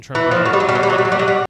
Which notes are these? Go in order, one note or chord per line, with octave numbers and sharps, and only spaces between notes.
E3
F3
F#3
G3
F#3
G3
F#3
G3
F#3
G3
F#3
G3
F#3
G3